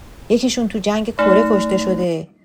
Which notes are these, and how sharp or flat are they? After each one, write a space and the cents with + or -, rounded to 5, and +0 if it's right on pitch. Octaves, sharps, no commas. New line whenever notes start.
A3 +0 D#4 +25